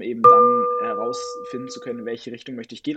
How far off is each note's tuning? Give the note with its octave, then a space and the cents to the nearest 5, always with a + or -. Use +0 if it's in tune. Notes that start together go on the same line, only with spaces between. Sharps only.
B4 -20 D6 +35